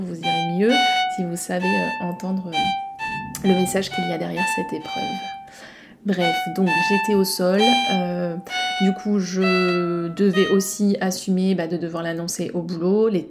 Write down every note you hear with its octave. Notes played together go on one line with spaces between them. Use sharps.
G5
F#5
A5
G5
A5
G5
F#5
A5
G5
F#5
A5
G5
F#5
E5
D#5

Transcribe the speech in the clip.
vous irez mieux si vous savez entendre le message qu'il y a derrière cette épreuve. Bref, donc j'étais au sol. Euh, du coup, je devais aussi assumer bah, de devoir l'annoncer au boulot,